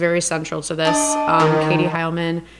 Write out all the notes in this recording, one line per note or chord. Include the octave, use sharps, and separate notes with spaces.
D4 D#5
D#3